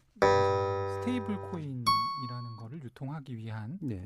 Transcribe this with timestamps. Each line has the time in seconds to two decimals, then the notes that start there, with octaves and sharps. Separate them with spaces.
0.22 G2
1.87 C#6